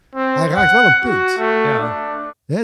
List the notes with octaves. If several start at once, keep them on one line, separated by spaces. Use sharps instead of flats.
C4
F#5
F#4
A3
D4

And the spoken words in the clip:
hij raakt wel een punt. Ja, Hè,